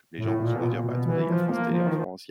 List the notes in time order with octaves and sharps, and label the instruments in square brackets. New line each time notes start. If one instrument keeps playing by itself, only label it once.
[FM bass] A2
A#2
B2
A#2
B2
E3
F3
A#3
F3
D#3